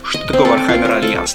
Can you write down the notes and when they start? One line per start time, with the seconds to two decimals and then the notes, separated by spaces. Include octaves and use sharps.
0.14 D#5
0.33 C4
0.45 A4
0.58 D5
0.69 F4
0.85 A#4
1.02 A4